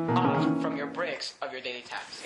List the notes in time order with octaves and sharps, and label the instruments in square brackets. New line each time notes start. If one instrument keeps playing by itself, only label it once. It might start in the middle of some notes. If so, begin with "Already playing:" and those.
Already playing: [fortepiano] E3
[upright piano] B2 [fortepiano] A#3
[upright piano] C#3 [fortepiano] C#4
[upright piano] D#3
[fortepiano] E3